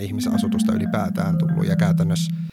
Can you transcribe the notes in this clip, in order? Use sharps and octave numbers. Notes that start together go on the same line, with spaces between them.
B3
A3
G3
A3
A3
G3
F3
G3
E3
D3
G3
F3
E3
E3